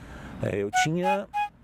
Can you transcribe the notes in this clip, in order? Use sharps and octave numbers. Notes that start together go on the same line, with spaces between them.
F#5
G#5
G#5